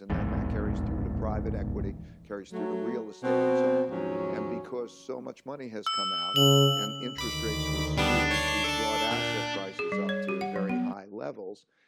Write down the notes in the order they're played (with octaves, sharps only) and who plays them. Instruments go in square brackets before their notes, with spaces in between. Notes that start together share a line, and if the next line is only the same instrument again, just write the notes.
[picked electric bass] D1 A#1 E2 G#2
[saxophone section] F#3 A3
B2 C4
D#2 G#2 F3 F#3 C#4
[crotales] E6
[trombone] C#3 [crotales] F#7
[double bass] D2 D#3 [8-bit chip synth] B5 D6
[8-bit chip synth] G3 B3 [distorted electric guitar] D4
[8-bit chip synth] C#5 C7
A4 A5
A#2
[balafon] G#4
G3
C#5
G4
F#5
F#3
B3